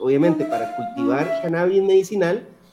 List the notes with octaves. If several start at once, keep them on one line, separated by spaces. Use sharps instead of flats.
D#4
E5
F5
F5
C#4
E5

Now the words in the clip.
Obviamente, para cultivar cannabis medicinal